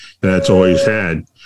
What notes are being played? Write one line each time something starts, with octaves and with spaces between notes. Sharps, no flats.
C#5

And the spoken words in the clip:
and that's all he's had.